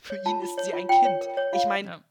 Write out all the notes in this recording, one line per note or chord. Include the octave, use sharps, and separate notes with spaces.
C#5
F4 A5
F4
C#5
F4
F4 G5
C#5
A#4
C#5
F4 F5